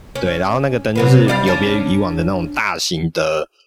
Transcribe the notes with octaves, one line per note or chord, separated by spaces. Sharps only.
C#4
C3 F#3 B3
G3 D5 F5
C#4 D4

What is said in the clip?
对，然后那个灯就是有别于以往的那种大型的